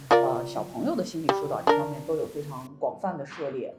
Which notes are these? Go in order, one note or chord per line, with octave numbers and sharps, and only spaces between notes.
F4 A#4 D5
G3
D4 A#4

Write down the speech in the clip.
呃小朋友的心理疏导这方面都有非常广泛的涉猎。